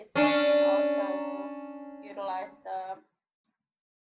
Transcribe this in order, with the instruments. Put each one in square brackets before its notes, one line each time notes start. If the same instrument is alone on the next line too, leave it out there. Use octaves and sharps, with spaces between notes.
[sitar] C#4 D4